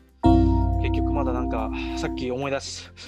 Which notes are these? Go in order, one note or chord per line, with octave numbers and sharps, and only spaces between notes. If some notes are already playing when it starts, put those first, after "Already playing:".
A#1 F#2 C4 E4 F5 A#5